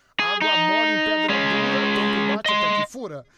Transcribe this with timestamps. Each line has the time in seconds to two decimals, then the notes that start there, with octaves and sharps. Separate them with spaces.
0.20 G#4
0.41 D#4
1.29 G#3 C#4
2.46 D#5 C6